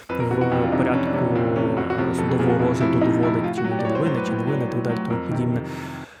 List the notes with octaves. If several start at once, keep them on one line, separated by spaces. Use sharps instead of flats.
F2 B4
A#4
C3 E3 F#4
F#4
F2 G4
F4
D4
C3 E3 D#4
D4
F2 C#4
D4
C3 E3 C#4
F2 C4
C3 E3 C#4
F2 F#4
F#4
C3 F3
F2 A4
G#4
C3 F3 G#4
F4
F#4
F2 E4
C3 F3 E4
F2 D#4
C3 F3 E4
A2 F4
F#4
F#3
G4
D5
A2 C#5
C5
F#3 C5
B4
A2
F#3
A2
F#3
F2 A#4
C3 D#3